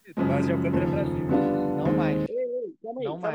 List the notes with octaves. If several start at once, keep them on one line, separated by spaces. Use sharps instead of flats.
F#2 C#3 F3 G#3
F1 D#2 C#3 F3
D3 G3 B3 D4 F4
D#2 D#3 G#3 C4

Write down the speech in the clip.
Base de Alcântara é Brasil. Não mais. Calma aí, Não calma aí.